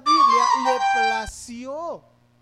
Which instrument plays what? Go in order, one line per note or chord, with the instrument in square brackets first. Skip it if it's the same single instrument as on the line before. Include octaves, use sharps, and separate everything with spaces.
[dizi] D6
C#6
C6
B5
A#5
G5
G5